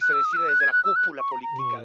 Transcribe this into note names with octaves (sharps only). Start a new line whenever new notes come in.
F#6
E6
D#6
F#6
E6
F#6
G#6
F#6
E6
F#6
C#6
A#5
A#5
C#6